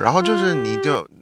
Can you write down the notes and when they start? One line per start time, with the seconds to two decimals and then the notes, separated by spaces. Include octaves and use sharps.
0.21 F4
0.51 G4